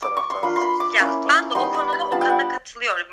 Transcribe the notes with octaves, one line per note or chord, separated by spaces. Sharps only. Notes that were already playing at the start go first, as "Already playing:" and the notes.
D6
C#6
C6
A#3 D4 F4 B5
C6
B5
D6
A#3 C#4 E4
G3 B3 D#4 C6
B5
B5
G3 B3 D4 F4 A5
G5
F#5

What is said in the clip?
taraftarı. Ya ben de o konuda Okan'a katılıyorum.